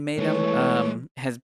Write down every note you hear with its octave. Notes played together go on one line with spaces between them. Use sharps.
E3 G#3 A3 C#5